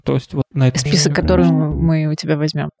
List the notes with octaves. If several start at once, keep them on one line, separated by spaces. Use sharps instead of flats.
D3
D#2
C4
C#2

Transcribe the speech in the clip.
То есть вот на этом Список, который мы у тебя возьмем.